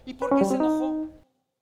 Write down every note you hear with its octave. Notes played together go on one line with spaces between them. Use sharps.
B4
C#4
G3
C4
D#4